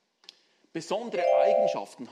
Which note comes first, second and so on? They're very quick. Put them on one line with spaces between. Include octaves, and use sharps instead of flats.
C5 F5 E5 D5 G5